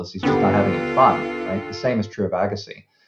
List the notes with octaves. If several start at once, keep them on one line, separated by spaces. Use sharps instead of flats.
D#2 D3 B3 F4 G4 A4